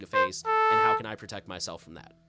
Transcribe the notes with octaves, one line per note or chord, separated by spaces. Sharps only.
C5
A4